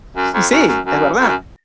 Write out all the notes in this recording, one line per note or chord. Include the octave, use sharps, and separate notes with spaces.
F#2
F2
F#2
F#2
F#2
F2
F#2